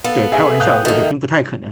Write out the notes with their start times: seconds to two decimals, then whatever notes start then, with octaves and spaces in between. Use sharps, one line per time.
0.04 B3 A4 F5
0.32 G#4 E5 G#5
0.60 A2 F5 G5 D#6 F#6 G6
0.85 D#3 A#3 A4 E5